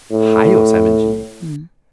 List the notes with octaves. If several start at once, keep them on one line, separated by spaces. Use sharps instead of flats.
A2